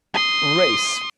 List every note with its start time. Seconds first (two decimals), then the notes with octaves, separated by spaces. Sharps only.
0.14 C6 D#6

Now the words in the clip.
race.